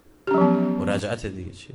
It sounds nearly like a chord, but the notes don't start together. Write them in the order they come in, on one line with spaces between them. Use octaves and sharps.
G4 C#4 F#3 F3 B3